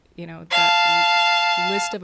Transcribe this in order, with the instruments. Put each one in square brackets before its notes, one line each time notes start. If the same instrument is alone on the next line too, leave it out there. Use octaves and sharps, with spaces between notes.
[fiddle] F5 A5